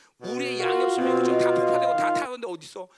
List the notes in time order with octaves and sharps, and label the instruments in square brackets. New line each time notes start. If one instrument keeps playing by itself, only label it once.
[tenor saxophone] B2
[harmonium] F4 F5 [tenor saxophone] F#4 [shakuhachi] A#4
[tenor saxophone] B2 [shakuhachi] C4
[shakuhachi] D#5
[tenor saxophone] D#3